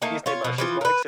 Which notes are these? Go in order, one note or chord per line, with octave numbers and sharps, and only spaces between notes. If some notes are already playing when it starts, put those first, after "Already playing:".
A3 A#3 D#4 A5
F4 C#5
B2 F3
E3 F3 F4
A#4 B4